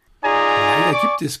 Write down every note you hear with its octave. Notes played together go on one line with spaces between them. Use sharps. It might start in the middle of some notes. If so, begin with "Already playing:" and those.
D#4 F4 G#4 D5 G#5 A#5
D5 G#5 C#6 D6